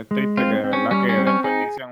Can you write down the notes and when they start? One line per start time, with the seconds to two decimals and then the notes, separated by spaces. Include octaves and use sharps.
0.11 G#3
0.37 C4 F4
0.64 C4
0.73 C#4
0.91 G3 C#4
1.09 C#4
1.18 C4
1.27 C#4
1.44 D#4 G#4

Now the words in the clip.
es triste que de verdad que desperdician